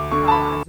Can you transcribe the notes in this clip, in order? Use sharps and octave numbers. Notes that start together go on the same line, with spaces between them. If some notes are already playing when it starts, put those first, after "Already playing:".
Already playing: D2 D6
D3 C#6
A5
B5